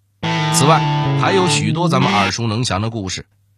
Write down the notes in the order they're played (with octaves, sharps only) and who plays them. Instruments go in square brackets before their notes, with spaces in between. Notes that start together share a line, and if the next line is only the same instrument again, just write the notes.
[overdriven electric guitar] A2 [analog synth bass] E3
[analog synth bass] D#3
E3
D#3
D3
C#3
C#3
D3
D#3
E3
F#3
[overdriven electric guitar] A2
[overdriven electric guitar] A#2 [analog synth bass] G3